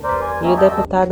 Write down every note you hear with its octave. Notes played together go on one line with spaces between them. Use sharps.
A#4 C5 D5
G#5
G3 A#3 C#4 D#5 E5
D#5 E5 G5 A5
F#2 F#3 D#5 E6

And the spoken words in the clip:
e o deputado